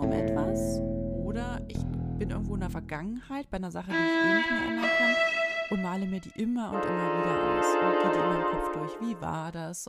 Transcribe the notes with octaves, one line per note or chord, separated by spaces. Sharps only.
E1 A2
E1
E4
E5
D4 D#4 F4 G#4 A4 C5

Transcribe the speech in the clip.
um etwas oder ich bin irgendwo in der Vergangenheit bei einer Sache, die ich eh nicht mehr ändern kann und male mir die immer und immer wieder aus und gehe die immer im Kopf durch. Wie war das